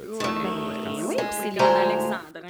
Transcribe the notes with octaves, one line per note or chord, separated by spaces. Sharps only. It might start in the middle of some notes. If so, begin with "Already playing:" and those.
D#3 A3
G#3
D2 G#3 A3 C5 A#5